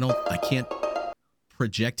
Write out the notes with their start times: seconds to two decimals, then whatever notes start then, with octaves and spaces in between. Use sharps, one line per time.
0.09 D#5
0.26 F5
0.43 D#5
0.71 C#5
0.83 D#5
0.96 F5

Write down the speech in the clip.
don't. I can't project